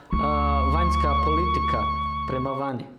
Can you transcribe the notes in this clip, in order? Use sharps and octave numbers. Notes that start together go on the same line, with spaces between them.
D2 C#6